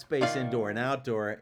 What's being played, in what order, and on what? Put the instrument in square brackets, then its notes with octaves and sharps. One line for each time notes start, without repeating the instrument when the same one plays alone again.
[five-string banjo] D#3 F4 D5 F5